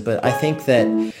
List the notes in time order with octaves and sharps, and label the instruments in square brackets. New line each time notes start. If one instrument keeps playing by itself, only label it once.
[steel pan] G#4 C#5 G#5
[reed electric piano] A3 E4